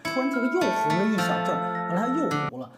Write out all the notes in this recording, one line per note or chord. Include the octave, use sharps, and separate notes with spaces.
E4 C#7
F6
A3 A5
A3 A6
F3 E6
E6
A#6
E6
D3 E6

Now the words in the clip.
突然这个又红了一小阵儿，完了他又糊了。